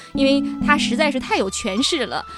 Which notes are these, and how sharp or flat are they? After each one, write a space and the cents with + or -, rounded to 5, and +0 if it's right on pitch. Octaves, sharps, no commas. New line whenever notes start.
A3 +0 C#4 +25
G#3 +0 B3 +0